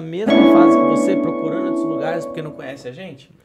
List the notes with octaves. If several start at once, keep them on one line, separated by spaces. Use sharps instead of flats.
A3 B3 C#4 D4 E4 C#6